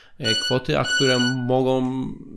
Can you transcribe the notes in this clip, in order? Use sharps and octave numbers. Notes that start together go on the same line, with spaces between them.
F#6
F#6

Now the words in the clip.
e, kwoty, a które mogą